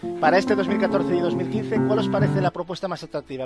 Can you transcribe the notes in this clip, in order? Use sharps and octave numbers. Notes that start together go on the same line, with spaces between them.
F3
C4
C4
A3
C#3
F3
C3
C3
C3
G3
D3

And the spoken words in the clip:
Para este 2014 y 2015, ¿cuál os parece la propuesta más atractiva?